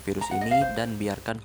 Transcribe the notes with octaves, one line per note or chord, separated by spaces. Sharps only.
A#5
F#5
D#5
F5
C5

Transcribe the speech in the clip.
virus ini dan biarkan